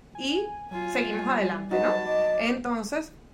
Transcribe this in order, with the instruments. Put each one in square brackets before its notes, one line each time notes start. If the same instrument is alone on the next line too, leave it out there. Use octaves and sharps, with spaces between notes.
[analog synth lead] G#5
[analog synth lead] F#3 [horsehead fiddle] F4 G#5
[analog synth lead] G3
[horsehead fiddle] F#3 A5 [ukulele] D#4 F#4 B4 [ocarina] D#5
[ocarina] D#5 [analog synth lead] D6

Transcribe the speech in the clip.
y seguimos adelante, ¿no? Entonces,